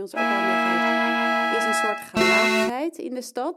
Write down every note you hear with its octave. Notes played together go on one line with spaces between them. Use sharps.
A#3 E4 E5 G#5
A3 F#4 E6 C7